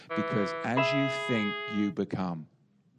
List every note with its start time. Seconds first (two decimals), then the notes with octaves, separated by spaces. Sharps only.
0.10 E3
0.77 G#4 E5 B5